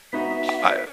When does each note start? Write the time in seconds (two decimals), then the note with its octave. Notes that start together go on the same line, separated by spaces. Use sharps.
0.13 B3 D#4 F#4 E5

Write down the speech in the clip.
I,